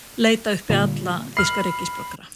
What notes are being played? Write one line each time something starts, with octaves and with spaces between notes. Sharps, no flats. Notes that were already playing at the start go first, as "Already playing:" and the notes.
A#2 D3 G3
B5 F6 C7